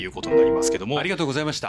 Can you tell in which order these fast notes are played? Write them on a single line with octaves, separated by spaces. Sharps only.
E4 C4 A#4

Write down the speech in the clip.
いうことになりますけども、ありがとうございました。